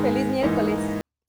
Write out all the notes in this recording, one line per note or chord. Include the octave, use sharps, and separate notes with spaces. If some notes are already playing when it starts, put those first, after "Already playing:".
Already playing: G#2 D#3 G#3 B3
G#2 E3 A#3 D#4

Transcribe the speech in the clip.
Feliz miércoles.